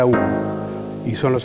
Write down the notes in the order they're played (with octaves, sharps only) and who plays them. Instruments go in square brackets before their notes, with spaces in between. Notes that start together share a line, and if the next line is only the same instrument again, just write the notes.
[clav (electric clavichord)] G#1 A2 D#3 F#3 C4 D#4